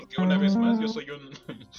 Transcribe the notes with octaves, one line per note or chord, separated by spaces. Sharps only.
F#3
G3
A#3
A3